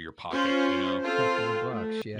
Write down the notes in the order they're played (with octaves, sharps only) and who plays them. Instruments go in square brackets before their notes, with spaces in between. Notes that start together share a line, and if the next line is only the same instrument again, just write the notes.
[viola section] C#4 F4 C5
C4 F4 A4 C5
A3